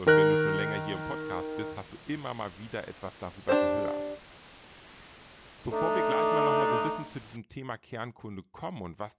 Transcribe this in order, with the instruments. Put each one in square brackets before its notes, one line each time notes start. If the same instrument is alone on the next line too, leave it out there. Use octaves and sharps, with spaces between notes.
[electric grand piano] D#3 A#4 F#6
[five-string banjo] D4 G4 C5
[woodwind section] A3 D4 D#4